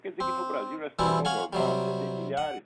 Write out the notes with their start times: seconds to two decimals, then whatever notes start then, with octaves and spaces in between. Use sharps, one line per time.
0.20 C4
0.99 B2 E3 G3 C4 E4
1.25 C#5 F5 F#5 G#5
1.53 C3 F#3 G3
2.37 F#5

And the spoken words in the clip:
quer dizer que no Brasil já se tornou normal você ter milhares